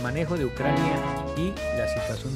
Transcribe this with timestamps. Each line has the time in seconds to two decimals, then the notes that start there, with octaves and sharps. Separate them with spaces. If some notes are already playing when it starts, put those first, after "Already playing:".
Already playing: D#5
0.27 B4
0.59 C#3 E3 B3 E4 G#4 C#5
1.25 C#5
1.57 D#5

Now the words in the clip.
manejo de Ucrania y la situación